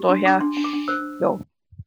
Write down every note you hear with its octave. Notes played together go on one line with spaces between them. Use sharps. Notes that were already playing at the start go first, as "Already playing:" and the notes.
Already playing: G4
D4 C6
D4 D6
D4 C6
D4
D6
D4
C5 E6